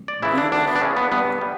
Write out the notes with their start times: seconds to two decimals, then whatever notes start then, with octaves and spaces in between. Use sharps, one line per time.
0.08 D5
0.22 C#3 E3 E4
0.38 D4
0.52 D2 D4
0.67 B3
0.76 D4
0.82 C#3 E3 C#4
0.97 B3
1.12 G2 B3
1.41 G3